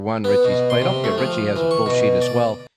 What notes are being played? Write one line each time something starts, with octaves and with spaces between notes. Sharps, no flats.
B3
B2
C6
C3
A3
F3
E3
C#6
B2
D5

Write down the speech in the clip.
one, Richie's play. Don't forget, Richie has a full sheet as well,